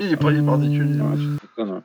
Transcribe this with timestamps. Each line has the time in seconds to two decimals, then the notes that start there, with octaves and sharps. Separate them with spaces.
0.21 D3